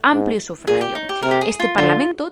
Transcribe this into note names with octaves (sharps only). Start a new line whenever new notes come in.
G#2
A#2 G#4
G4
D#4
G4
C3 A#4
G4
G#4
F4
D3 F4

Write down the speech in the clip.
amplio sufragio. Este parlamento